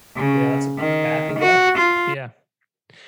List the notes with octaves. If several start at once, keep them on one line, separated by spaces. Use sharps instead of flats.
C#3
D#3
F#4
F4